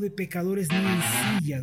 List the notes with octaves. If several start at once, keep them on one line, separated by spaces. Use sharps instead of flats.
A2
A2
A#2
B2
C3